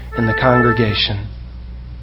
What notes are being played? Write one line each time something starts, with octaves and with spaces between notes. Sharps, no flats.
A4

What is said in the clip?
and the congregation.